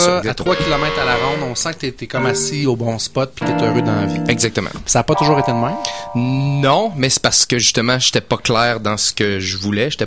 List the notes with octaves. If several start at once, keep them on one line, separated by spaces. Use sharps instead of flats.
A#4 C#5
D3 A#3 G4
E3 A#3 D4
D5 F5 G5 A#5 B5 D6